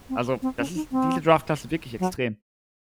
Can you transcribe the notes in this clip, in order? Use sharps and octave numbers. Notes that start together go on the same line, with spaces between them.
C4
C4
C#4
D#4
C4
F#3